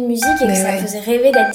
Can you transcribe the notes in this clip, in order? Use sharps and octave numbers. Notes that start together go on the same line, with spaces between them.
G5 G6
G5 G6